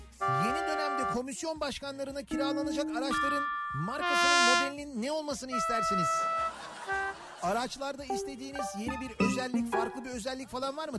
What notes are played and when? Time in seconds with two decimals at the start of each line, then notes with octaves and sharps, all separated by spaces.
0.21 G4 D5 F5
2.31 D#4
3.11 D6 F6 A6
4.02 F4
5.52 E5
6.88 G4
8.10 G4
8.55 D5 G5
8.87 D2 A5 D#6
9.20 A#1 G3 C4 B5 D#6 E7
9.54 A#3
9.72 F#4 G4 A#4 B4 G#5